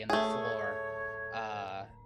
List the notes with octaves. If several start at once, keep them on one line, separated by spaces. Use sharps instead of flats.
A3 G#4 C#5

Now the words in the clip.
in the floor uh,